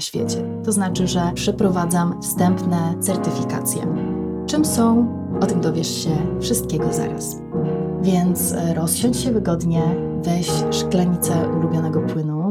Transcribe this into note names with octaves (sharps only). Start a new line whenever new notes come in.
G#2 F3 A#3 D#4
C#2 B2 F#3
C#3 F3 G#3
G#2 F#3 C#4
B2 G#3 C#4 F4 G#4
D#2 D#3 F#3
F#2 C#3 G#3 B3 D#4
B2 F#3 A#3 F4 G#4
C#2 B2 F#3 B3
D#3 A#3 F4 G#4
D#2 D#3 F#3 A#3 F4
F#2 F3 B3
C#2 B2 F#3
D#2 D#3 G#3
D#2 D#3 A#3 D#4 G#4
G#2 D#3 G#3 B3
A#2 F#3 B3 D#4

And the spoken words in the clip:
świecie. To znaczy, że przeprowadzam wstępne certyfikacje. Czym są? O tym dowiesz się wszystkiego zaraz. Więc e, rozsiądź się wygodnie, weź szklanicę ulubionego płynu